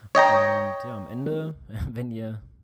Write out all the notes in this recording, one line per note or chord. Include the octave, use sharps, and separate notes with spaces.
C#5 D#5 G5 A#5